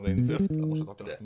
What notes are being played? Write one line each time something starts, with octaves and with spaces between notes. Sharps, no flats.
F#2
B2
D#3
G3
D#3